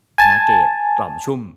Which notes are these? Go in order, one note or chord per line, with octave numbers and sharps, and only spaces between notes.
G#5 A5